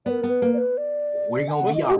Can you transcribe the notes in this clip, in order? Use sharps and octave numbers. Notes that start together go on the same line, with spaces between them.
B3 A#4 D5
B3
B4
A#3
D5
B4
D5
G#5
F#5
D#5